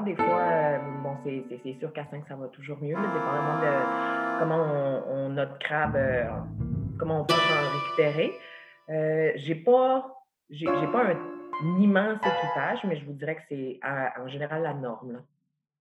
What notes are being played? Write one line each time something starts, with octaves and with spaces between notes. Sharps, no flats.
B3 A4 D5
E3 A#3 C4 E4 F4
D1 G1 A#2 A3
D1 A2 D#3
A1
E1 C2 E3 A#3
G#1 F#2 C3
B4 D5 E5 B5
D4 F4 C#5 E6
C6
B4 F5 G#5 A5 B5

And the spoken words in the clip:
Des fois, euh, bon, c'est sûr qu'à cinq, ça va toujours mieux, dépendamment de comment on, notre crabe euh, comment on pense en récupérer. Euh, j'ai pas, j'ai, pas un, immense équipage, mais je vous dirais que c'est en général la norme.